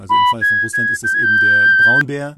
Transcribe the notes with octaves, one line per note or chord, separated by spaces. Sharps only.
B5
G#6
G#6
G6
G#6
G6